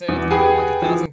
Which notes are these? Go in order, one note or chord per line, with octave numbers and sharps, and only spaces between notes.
E2
G4 G#4 B4 F#5 G#5
E3 F3